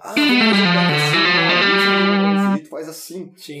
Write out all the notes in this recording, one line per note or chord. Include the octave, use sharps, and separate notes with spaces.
D4
B3
A3
G3
F3
D3
E3
F3
E3
F3
G3